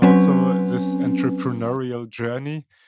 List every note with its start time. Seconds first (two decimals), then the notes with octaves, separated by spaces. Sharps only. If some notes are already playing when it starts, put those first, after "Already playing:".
0.02 F#3 C4 C#4 B4 G#5